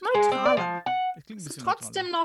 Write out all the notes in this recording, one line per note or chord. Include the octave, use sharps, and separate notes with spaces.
G#3
C4
D5
F3
F#5